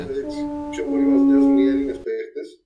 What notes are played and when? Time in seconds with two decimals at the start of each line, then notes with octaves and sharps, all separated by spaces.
0.24 D4
0.85 C#4